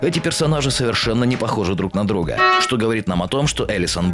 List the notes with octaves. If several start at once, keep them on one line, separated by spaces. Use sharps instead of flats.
F#4 D#5 E6 A#6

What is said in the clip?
Эти персонажи совершенно не похожи друг на друга, что говорит нам о том, что Элисон